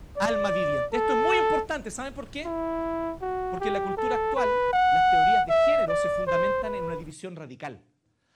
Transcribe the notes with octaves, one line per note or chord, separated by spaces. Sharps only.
D5
A4
E4
F#4
G4
A4
B4
F#5
E5
D5
C5
B4